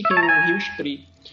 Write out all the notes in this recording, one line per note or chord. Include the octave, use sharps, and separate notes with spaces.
E5
C#5
A5
A#5
G#5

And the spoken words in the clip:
rio, o Rio Spree.